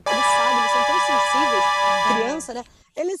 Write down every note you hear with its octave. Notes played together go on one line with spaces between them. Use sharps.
D5 G#5 B5